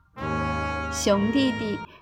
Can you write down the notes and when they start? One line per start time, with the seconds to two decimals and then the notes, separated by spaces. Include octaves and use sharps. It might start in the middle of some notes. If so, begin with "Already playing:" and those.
0.18 D#2 G#2 C#4
1.14 A1 G#2 A#4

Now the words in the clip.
熊弟弟